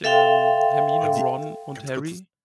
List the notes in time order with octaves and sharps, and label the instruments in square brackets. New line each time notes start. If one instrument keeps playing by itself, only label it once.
[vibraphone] A4 E5 F5 G5 C6